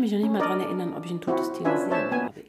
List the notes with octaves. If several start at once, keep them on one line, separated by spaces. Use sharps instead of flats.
C#4
D4 A#4 D5 D#5
C4 E4 F#4
C#4 D4 F4 B4 E5 G#5
C5 C#5 E5 A5
A#3 B3 G#5